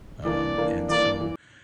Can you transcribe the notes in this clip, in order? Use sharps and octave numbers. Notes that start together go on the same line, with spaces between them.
E3 A#3 D4 D5
E3 A#3 D4
E3 A#3 D4 D5
E3